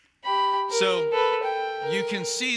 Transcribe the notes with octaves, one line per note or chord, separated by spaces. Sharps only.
G4 B5
A#4
A4 B4
G5
A#4